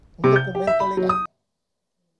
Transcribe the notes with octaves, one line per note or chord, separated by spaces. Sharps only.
C3
G6
G4
E5
B5
F#3
D#6